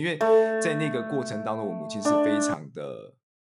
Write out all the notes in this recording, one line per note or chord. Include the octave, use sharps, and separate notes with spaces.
A3
D4